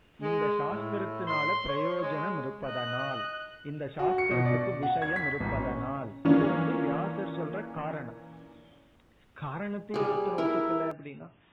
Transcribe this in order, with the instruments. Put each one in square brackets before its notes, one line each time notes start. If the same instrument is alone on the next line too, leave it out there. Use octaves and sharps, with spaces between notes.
[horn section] G#3
A2
C6
C#5
G#3
[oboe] D#5 [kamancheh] F#6
[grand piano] F#4
C#7
B2
D5
F#5
G#6
B6
A1
C#4
[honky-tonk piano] E3 A#3 C#4 D4 F4
[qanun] G3 G#4
E4 A#4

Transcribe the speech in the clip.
இந்த சாஸ்திரத்தினால பிரயோஜனம் இருப்பதனால் இந்த சாஸ்திரத்துக்கு விஷயம் இருப்பதனால் இது வந்து வியாசர் சொல்ற காரணம். காரணத்தையே ஒருத்தன் ஒத்துக்கல அப்படின்னா